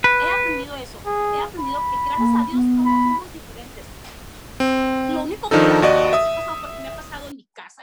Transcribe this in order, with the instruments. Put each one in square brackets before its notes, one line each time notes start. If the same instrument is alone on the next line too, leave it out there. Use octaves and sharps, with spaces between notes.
[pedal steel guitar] B4
[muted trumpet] G#4
B5
[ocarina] A#3
B3
[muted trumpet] B5
[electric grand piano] C4
D#3 F3 D4 D#4 A4
D#2 F#4 D5 D#5
E5 D#6